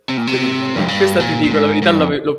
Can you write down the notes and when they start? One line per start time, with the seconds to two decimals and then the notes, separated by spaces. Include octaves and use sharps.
0.09 C3
0.17 A#2
0.27 C3
0.76 F2
0.88 G2
1.20 A#2
1.43 A#2
1.51 G#2
1.82 G#2
1.90 G2
1.99 F2